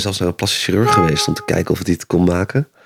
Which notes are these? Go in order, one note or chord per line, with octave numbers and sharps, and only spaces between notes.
G#4